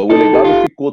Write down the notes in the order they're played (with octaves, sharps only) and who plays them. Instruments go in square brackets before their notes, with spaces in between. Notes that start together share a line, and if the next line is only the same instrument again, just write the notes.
[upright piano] D#4 [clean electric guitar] A4
[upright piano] G4
[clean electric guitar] F4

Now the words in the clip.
o legado ficou